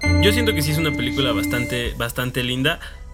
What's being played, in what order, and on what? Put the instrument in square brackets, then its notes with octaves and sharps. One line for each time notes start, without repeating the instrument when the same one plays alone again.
[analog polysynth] F2 D4 C7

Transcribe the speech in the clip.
Yo siento que sí es una película bastante, bastante linda.